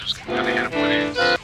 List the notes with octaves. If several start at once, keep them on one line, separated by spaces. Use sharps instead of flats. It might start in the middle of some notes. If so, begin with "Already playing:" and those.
D2 C3 E3 B3 F4
E3 A3 D4
D3 F3 C4 F4 B4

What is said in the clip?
was gonna hit him with his